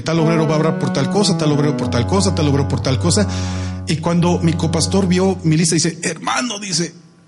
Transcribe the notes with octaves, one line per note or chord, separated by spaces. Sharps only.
A3
F#3
E3
B2
F#2
G2
F#2
F#2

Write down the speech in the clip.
tal obrero va a hablar por tal cosa, tal obrero por tal cosa, tal obrero por tal cosa. Y cuando mi copastor vio mi lista, dice, hermano, dice,